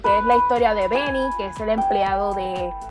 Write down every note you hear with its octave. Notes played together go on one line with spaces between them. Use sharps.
B4
G#5
G5